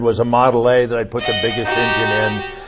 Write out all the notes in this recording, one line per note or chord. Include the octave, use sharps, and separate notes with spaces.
D#5 F#5
D#4 F#4 G4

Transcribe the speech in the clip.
was a Model A that I'd put the biggest engine in,